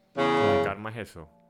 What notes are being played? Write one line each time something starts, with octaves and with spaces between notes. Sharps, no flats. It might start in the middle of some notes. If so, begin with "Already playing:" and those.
E2 C#3